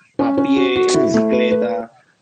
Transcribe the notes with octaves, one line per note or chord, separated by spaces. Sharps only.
C#4
C#4
F#4
F#4
E4
A3
B4
B4